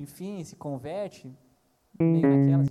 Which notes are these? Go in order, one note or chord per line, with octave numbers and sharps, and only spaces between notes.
E3
C#3